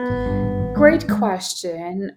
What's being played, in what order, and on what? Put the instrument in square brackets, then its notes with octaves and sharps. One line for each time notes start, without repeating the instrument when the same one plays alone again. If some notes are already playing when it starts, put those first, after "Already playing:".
Already playing: [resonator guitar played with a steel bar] B3
[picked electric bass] G#1
G2
G#1
G#1
G#3
C#4
G#3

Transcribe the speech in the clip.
Great question.